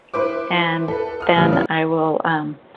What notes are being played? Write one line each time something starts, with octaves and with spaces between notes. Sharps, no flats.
E4 B4 C5 D6
A4 B4
D#6 F6
A1 A2 C#3 F3 G3
B3 C#4 D4 E4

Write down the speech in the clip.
and then I will, um,